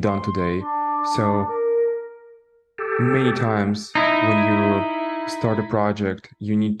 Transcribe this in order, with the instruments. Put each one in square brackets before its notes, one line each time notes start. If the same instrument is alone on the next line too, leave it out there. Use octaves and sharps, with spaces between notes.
[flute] C6
D4
A#4
[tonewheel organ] G4 A4
[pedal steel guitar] D#4 E4